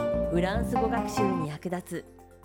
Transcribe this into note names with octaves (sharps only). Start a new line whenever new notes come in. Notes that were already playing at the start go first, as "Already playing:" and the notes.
Already playing: A#2 G3 D4 D5
A#1
A#1
C2
C4
G#3
A#2 C4 C5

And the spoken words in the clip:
フランス語学習に役立つ